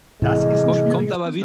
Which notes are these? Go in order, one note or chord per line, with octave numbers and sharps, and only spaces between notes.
A2 C3 E3 G#3